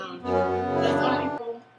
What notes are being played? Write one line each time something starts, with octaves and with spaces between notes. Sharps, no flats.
F#2 B3
C#4
F#2 B3
C#3
E4
E3 D4
F#2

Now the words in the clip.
you Um, think of the, But some people